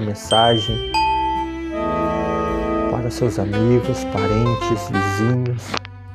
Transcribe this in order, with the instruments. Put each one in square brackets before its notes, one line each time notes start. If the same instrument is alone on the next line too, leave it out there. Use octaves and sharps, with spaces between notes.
[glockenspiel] G7
A5
[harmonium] E2 A3 D#5
[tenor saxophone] B3
C4
A4
C5
F4
F3
G4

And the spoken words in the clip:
mensagem para seus amigos, parentes, vizinhos,